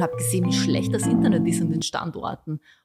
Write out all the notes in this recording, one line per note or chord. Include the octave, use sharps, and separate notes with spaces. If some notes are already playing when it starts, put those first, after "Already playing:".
Already playing: B4
A#2
G3 C4
A2
F3 A3 C#4 E4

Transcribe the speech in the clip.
habe gesehen, wie schlecht das Internet ist an den Standorten.